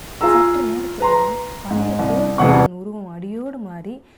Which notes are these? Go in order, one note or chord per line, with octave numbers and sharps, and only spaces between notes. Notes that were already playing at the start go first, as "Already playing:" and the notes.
F4 G#4 A#5 E6
B4 A#5 C6
G#2
C2
E1 A1 C3 F#5 C#6